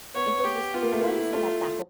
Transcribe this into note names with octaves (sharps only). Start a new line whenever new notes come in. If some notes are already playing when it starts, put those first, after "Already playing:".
B3 C#5
G4
B3 F4
A#3
A3
A#3 E4
A3 F4